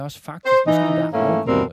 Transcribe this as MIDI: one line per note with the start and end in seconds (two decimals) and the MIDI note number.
0.45 0.61 72
0.67 1.07 52
0.67 1.07 63
1.13 1.40 44
1.13 1.40 52
1.13 1.40 57
1.13 1.40 58
1.13 1.40 61
1.47 1.62 39
1.47 1.62 47
1.47 1.62 52
1.47 1.62 55
1.47 1.62 60
1.47 1.62 70